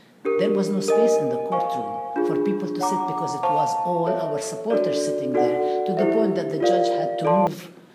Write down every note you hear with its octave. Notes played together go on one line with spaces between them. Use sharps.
D4 G4 A#4
A#4 D#5 G#5
C5 F5 G#5 C#6
D4 F4 G#4
C#5 F#5 A#5 D6
C5 F5 A5 C#6
A4 C#5 E5
D4 F#4 A4 D5
D#4 F#4 A4 D5 F#5
E4 G4 C5 E5
F4 A#4 D5 F5
A4 D5 F5 A5 C6